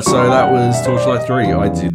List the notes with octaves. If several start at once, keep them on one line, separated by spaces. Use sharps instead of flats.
F#2 D#3 G3 A#3 C#6
C6
G5
F#5
E5
C5
D5
D#5
D#5
F5
E2 C#3 E3 G3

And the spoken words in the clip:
so that was Torchlight 3. I did